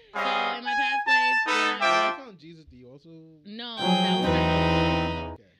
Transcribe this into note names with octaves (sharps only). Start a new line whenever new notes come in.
G3 C4 G#4 C#5 D#5 F5
G#5
A5
B3 D#4 A4
F4 C5 E5 G5 A5 D6
F3 F#3 G#4 G5
E2 C4 D#4 B4